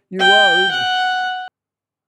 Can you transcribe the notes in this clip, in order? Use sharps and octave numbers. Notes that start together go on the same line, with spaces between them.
G5
F#5